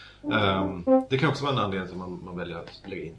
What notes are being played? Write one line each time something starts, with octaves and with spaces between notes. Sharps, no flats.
F2 C3 D#3 D4
D4
C4